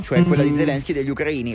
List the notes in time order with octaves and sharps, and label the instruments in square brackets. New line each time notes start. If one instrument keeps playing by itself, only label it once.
[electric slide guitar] F3
F3
D3